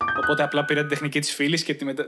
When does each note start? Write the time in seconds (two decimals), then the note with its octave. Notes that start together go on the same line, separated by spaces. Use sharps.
0.01 D6
0.08 G6
0.16 D#6
0.23 F#6